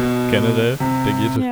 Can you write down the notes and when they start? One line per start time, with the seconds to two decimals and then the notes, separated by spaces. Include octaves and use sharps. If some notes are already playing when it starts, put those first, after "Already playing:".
Already playing: B2
0.80 C3